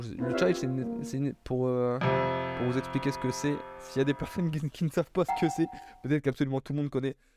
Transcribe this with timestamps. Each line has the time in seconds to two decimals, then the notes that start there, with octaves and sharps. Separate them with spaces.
0.18 C4 E4 F4 B4
0.32 G4 C#5 E5 F5
0.49 F4
0.82 A#3
2.01 F2 C3
5.29 F#5 G5 A#5